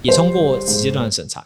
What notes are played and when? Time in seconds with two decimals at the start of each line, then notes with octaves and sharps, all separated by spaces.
0.08 G3 C5
0.38 G3
0.68 G#2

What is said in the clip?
也通过此阶段的审查。